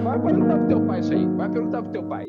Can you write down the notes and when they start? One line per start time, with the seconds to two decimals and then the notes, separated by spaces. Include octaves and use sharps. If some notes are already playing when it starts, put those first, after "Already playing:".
Already playing: G#2 A#3
0.13 B3
0.27 D#3 F#3
0.41 A#3
0.69 G#2
1.10 D#3 F#3